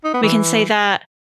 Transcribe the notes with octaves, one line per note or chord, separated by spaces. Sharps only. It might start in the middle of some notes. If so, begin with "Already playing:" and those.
D#4
B3
E3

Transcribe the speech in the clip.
we can see that